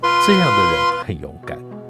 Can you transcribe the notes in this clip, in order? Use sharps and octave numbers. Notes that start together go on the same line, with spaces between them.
F4 B4 C6